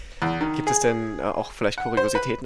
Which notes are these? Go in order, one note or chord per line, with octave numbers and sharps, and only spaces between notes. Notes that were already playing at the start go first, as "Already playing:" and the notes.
E2
D#3
G#4
F#5
C5
B4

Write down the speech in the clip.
Gibt es denn äh, auch vielleicht Kuriositäten?